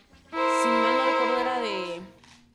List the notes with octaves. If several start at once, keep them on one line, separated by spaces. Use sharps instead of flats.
E4 A#4 C5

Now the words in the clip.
Si mal no recuerdo era de...